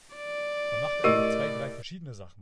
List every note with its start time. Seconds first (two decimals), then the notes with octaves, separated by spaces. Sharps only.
0.16 D5
1.04 A2 G4 A#4 D#5 D#7